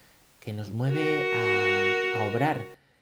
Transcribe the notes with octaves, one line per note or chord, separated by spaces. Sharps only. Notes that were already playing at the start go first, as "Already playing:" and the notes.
F#4 A#4